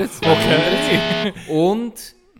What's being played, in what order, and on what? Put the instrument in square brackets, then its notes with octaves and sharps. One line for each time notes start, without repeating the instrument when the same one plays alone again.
[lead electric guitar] G#4 E5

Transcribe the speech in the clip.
es, wenn wundert's. Okay. Und